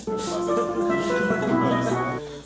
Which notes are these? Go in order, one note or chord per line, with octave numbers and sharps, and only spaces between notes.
F#3 A4
F4
D5
F4
F#3 E5
G#3
G3 B4
F#3
F#3 E5
C3
B2 E4
A#2
B2 D#5
F#4